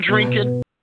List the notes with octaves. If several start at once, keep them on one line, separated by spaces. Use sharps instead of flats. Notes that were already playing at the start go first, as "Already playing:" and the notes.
B2
B2
B3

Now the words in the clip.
drinking,